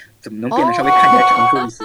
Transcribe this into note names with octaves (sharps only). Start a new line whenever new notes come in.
F#5 C#6